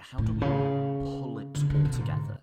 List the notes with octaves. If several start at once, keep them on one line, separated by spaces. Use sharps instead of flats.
A2
C#3
D3
D3
B2
G#2